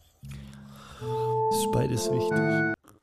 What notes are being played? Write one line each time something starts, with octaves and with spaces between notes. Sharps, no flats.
C#2
B2 A4
G#3 A#3
F3 A3
A2 D#3 A#3 F#5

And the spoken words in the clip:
Das ist beides wichtig.